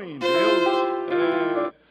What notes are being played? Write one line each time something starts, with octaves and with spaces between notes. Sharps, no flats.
F4 C5
E4
F4
G4
F4
E4
F4
D4